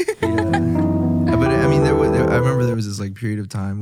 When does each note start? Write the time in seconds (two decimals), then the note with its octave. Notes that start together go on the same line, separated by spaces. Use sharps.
0.22 F#2 E4
0.48 E3 B3
0.75 F#2 D#4
1.03 E3 B3
1.28 D#2 E4
1.46 G4
1.56 D#3 G3 C4
1.64 B4
1.82 D#2 A4
2.09 D#3 G3 C4
2.18 C5
2.35 B2 B4